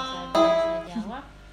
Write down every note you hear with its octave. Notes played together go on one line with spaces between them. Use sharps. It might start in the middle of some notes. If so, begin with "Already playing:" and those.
Already playing: C4
E4 G#4